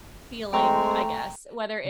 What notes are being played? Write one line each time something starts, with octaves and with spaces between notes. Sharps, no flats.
G#3 A3 C4 G5 A#5 C#6